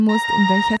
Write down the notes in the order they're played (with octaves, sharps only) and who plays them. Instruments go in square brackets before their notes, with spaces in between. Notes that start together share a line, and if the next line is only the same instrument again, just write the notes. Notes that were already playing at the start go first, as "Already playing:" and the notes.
[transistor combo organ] A#5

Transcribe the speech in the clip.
musst, in welcher